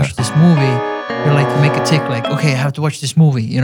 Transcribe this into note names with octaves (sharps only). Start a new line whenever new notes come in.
G#2 C3 B3 C#5 D5
D#4 G#4
B2 A#3 C#4
A3 C4 E5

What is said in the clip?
watch this movie you're like you make a tick like okay i have to watch this movie you